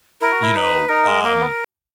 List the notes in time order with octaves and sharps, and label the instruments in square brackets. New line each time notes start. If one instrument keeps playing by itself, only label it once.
[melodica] E4 [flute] A#4
[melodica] F#4
E4
[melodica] D#4 [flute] B4
[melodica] D#4 [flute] A#4
[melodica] G#3
[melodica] A#3 [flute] A#4
[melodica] B3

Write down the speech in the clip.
you know, um,